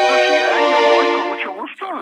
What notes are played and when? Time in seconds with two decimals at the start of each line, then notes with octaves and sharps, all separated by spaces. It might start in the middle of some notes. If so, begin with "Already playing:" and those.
Already playing: F#4 B4 D#5 G5
0.48 D4 F4 A#4 D5